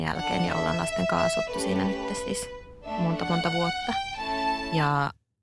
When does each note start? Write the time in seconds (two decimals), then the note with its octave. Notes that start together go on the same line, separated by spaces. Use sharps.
0.15 D4 A4 F#5
0.49 E5
1.16 E5
1.50 A3 C#4 G4 B4
2.85 A3 D4 A4 E5
3.19 F#5
3.86 G5
4.19 A3 C#4 E4 A4 A5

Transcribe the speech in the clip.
jälkeen ja ollaan lasten kanssa asuttu siinä nyt siis monta monta vuotta. Ja